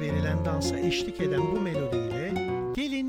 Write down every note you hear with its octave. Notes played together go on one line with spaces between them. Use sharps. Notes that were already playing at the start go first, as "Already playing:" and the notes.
Already playing: A#3 C#5
F2
F2
C#4
F4
F4
F4
F#3
F4 A#4
F4 A#4
B3 C#5
F4 D#5
F4 F5
F#3
F#5
B2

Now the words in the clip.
verilen dansa eşlik eden bu melodiyle gelin